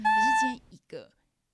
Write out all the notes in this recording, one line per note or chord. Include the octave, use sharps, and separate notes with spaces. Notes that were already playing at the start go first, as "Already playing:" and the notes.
A5